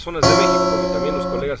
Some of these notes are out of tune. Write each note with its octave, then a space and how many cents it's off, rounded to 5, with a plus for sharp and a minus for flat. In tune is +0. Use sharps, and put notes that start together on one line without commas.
F3 +40 C#4 +0 E4 +10